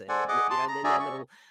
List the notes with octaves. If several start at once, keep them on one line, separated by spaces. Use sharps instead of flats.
A4 C5 D5 F#5 G#5
G#4 D#5 F#5 D6
A5 C6
A#5
F#4 G#4 D5 E5 G#5 A#5
C#6